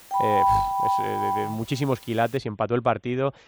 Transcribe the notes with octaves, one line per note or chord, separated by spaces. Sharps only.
G5 B5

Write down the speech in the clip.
eh, es eh, de, de muchísimos quilates y empató el partido.